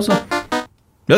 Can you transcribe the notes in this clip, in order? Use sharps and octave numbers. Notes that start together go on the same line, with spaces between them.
A#3 D4
D4 F4
B3 D#4